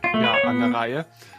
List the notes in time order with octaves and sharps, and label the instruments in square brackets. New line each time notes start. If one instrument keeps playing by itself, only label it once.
[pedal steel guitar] F4
A3
B4
C#5
B3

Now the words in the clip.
ja, an der Reihe.